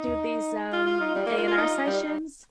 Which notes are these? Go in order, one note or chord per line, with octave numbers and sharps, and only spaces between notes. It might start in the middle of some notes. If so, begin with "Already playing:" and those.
Already playing: D#4
F4
F4
D#4
G3
A#3
F4
F4
D#4
G3